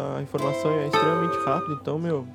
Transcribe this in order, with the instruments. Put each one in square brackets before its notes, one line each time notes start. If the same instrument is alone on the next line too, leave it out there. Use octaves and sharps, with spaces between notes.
[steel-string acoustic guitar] E4 C5 [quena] C6
[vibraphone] G4 C#5 [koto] A4 [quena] D#6